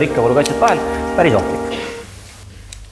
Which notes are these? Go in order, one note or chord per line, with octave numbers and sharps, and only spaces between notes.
D#3 A#3 C#4 G4 A#4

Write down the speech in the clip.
rikkavoolukaitset vahel, päris ohtlik.